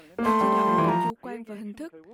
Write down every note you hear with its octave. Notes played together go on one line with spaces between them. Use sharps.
A#3
A3 C6
G3
F3
E3
F3 A#5